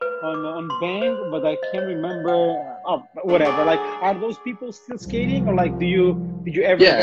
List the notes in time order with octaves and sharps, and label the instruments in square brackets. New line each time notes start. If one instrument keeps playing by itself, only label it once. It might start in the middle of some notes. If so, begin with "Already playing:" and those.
[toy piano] B4
D6
C6
C5
D#5
C#5
D#5
F#5
[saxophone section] A3 D4
[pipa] F#3 D5 [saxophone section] G#4
[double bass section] C2 F3